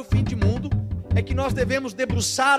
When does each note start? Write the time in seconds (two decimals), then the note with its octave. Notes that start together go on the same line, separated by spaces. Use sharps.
0.12 G#2
0.26 F#2
0.42 F#2
0.56 F#2
0.71 G#2
0.91 F2
1.11 F#2
1.30 F2
1.49 G#2
1.60 F#2
2.10 F#2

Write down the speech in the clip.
o fim de mundo é que nós devemos debruçar